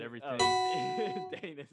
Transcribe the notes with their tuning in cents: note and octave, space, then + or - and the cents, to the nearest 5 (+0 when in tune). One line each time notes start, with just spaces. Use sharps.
F#4 +0 B5 +5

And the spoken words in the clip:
oh, everything oh, Dana's,